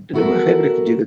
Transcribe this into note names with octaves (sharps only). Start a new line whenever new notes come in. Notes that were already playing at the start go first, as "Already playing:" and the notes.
B3 E4 F#4 A4 A#4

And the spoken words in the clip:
não tem nenhuma regra que diga